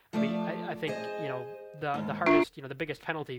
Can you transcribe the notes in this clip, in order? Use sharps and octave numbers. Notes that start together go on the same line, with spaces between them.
F3 A3 D5
G#4 C5 D#5
D#2 G#2
D4 F4 E5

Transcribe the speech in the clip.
I mean, I, I think you know the the hardest, you know, the biggest penalty